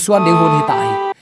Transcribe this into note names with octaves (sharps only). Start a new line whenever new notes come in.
A3 D#6
G4 B5